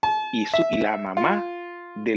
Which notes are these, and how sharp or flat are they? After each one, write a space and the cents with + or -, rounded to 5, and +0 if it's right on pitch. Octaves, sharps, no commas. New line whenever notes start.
A5 -40
E5 -5
F4 +0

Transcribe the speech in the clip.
y, su, y la mamá de